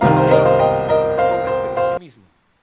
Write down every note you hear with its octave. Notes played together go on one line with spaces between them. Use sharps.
C2 C3 D#3 F5 A#5
C5
A#4 D#5
C5 F5
D#5 G5
A#4 D#5
C5 F5
C5
C5 F5